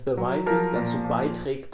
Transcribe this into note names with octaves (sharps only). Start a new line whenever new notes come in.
F#3
F3 A#4
A#2
F3